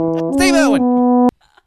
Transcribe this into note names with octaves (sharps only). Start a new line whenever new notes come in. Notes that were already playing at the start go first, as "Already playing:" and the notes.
Already playing: E3
C#4
B3